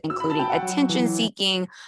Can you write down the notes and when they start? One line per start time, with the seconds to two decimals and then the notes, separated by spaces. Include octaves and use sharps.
0.09 F#4 E6
0.20 B5
0.30 A5
0.36 F#4 G5
0.50 F#5
0.62 F#3
0.89 E3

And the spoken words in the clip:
including attention seeking,